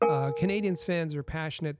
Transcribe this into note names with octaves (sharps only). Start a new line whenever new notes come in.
A#4 G#5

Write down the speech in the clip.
uh, Canadiens fans are passionate.